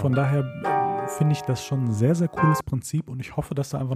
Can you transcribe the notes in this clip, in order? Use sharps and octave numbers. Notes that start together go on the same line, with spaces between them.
D5 F5
G3 D#4 F#4 D5
G#4
G#4 A#4 C5 G5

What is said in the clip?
von daher äh, finde ich das schon ein sehr, sehr cooles Prinzip und ich hoffe, dass da einfach